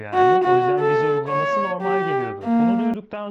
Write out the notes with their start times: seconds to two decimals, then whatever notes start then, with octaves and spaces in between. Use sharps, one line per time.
0.14 F#4
0.44 F#4
0.79 A4
1.29 C#5
1.82 G4
2.43 A#3